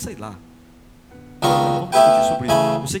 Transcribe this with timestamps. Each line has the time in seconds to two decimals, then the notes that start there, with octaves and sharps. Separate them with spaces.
1.42 C#2 B2 D#3 D4 F4 C#6
1.92 A3 B3 E4 G4 B4 G5
2.48 A1 C#3 A3 G#5 B5